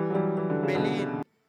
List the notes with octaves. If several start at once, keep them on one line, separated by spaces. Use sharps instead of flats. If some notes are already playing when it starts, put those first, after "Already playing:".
Already playing: E3 G3
F#3
E3 G3
E3
D3
C#3
B2 D3